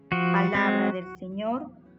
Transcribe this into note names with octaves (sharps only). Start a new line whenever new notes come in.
F3 F#4
G#3 C4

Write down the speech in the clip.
Palabra del Señor,